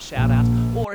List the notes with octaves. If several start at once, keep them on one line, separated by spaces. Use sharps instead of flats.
A#1